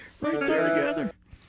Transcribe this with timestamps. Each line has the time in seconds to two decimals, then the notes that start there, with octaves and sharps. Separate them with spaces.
0.24 D4
0.32 D3
0.41 C#4
0.49 D#4
0.58 E3